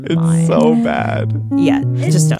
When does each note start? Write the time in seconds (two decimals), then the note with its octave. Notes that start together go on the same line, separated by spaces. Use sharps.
0.10 E3
0.56 A#3
0.99 A2
1.51 C#4
1.82 B2
2.07 D#3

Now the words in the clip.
mind. it's so bad yeah, It's just don't.